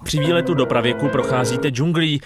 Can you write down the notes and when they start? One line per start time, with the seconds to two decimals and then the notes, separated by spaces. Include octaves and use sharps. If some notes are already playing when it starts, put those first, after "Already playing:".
0.17 C5
0.24 C3 B4
0.45 B4
0.56 A2 A#4
0.72 A#4
0.88 A2 B4
1.05 C5
1.20 C#3 A#4
1.30 B4
1.39 A#4
1.52 C#3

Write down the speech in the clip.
Při výletu do pravěku procházíte džunglí.